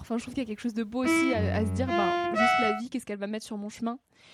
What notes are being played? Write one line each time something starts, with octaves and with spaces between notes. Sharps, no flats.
E4
F#2
F4
E5 F#5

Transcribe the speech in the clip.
Enfin, je trouve qu'il y a quelque chose de beau aussi à, à se dire, ben, juste la vie, qu'est-ce qu'elle va mettre sur mon chemin?